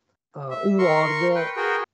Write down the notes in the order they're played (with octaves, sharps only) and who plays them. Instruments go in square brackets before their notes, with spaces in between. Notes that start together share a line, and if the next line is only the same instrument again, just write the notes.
[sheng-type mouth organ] E5
A#4 C6 C#6
B4 G5
F#4 G#4 A#4 G5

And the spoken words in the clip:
uh, un Word